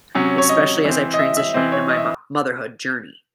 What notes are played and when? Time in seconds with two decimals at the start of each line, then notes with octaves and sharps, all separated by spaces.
0.15 C3 F#3 C#4
0.38 C#5
0.49 D#5
0.85 E3 C4
1.14 D#5
1.19 E5
1.37 E5
1.54 E3 C4 D#5
1.72 C#5
1.89 D#5
1.97 E5